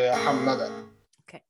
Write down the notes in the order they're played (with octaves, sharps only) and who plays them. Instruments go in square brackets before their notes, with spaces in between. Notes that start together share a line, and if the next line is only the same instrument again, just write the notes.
[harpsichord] A2 C#3 A#3